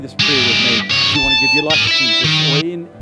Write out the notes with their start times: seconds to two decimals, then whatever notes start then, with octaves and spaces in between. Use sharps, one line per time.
0.20 G#3 G4
0.91 G2 C#5
1.15 A5
1.71 A#4 G#5
1.87 E4 E5
2.24 D#3